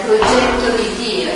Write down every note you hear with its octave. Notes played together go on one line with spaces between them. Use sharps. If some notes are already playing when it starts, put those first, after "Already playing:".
B3 C#4 F4 G4 A#4